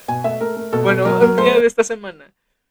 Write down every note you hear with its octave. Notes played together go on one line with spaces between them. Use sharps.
B2 G#5
A3 E5
A3 A#4
A3
B2 A4
B2
F#3 A#4
F#3 A#4
A3 C5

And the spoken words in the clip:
Bueno, un día de esta semana.